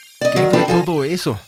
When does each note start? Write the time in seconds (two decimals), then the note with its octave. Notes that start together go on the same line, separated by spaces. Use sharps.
0.21 D5 D#5
0.36 D#3 F#3
0.53 C4 D4 E4 G4 A4 B4
0.68 F3 A4 G#5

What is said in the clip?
¿Qué fue todo eso?